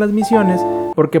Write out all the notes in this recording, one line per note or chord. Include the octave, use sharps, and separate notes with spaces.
G5
A2 A3 D4 F4 A5